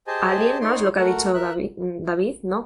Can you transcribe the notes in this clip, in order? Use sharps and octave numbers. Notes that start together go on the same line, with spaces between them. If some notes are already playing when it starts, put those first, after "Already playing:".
G4 G#4 C5 D#5 G#5 A5
D#4 C#5 C6
A3 F#4 A#4 F#5
A#4 E5 F#6